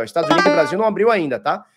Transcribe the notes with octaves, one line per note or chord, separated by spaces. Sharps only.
D#5
E4
G4
D4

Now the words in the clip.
Ó, Estados Unidos e Brasil não abriu ainda, tá?